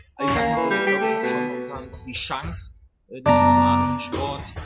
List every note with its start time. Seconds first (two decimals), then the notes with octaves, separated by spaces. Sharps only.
0.20 C#4
0.35 A#3
0.57 E3
0.70 G3
0.87 G4
1.01 A3
1.22 B2
3.26 F#1 B3 D4 A#5